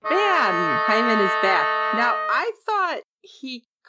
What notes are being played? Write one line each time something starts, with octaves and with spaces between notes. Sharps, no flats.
A3 D#5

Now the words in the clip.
bam, Hyman is back. Now, I thought he